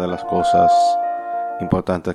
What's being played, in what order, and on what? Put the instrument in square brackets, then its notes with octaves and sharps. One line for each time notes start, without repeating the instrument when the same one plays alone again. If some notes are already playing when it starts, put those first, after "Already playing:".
Already playing: [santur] D4
A#3 F#5
F4
A#3 F5
F4
D4 D5
F4
A#3 D#5
F4
A#3
D4